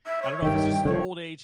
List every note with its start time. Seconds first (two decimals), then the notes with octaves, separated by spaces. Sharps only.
0.06 E5
0.22 C#5
0.42 G2 D#3 G5
0.85 D3 F3 C#5